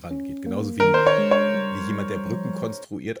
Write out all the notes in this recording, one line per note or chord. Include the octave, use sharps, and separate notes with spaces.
C#4
A#3
D#3 A#4
C5
C#5
G#3
C#5
G3
G3
F3